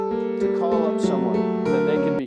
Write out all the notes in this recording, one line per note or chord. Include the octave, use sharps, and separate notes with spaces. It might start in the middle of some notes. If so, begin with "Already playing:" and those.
Already playing: G3 A4
A#3
G3
A3
F#3
A3
D3 A#4
C#4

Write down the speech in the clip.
To call up someone that they could be